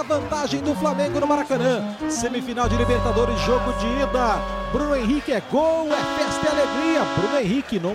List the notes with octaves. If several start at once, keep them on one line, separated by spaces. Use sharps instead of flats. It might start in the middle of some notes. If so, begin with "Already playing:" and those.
G2
C#2
C#3
F#2
F#3
A#2
D4
E3
G#3
D#4
A#3
C4
F#1 G3 C#5
C#4 E4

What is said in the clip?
a vantagem do Flamengo no Maracanã. Semifinal de Libertadores, jogo de ida. Bruno Henrique é gol, é festa e alegria. Bruno Henrique no